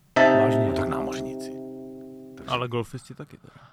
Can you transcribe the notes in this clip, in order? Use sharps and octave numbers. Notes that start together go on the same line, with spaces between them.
C3 D#4 E5 A5